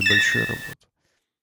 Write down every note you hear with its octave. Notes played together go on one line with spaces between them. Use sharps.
A6 A#6 E7